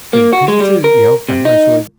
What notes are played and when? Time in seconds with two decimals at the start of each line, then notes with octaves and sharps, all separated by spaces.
0.13 A#3
0.33 F#4
0.48 G#3
0.60 G3
0.84 A#4
1.29 C3
1.45 D#4